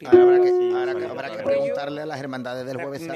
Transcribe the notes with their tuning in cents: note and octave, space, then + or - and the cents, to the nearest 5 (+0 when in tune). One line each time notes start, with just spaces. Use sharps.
F#4 -40
C#5 +0